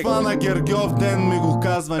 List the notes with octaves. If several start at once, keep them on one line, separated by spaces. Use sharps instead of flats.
E2 C4 C5
D3
E2
A#2
F3
A#2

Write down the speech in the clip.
това на Гергьов ден ми го казва.